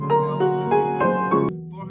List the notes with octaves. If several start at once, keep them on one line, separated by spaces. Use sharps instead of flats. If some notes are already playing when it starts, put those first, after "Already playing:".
Already playing: C#3 F#3 C6
A#4 A#5
F#4 F#5
G#4 G#5
C5 C6
C#3 F3 G#3 C#6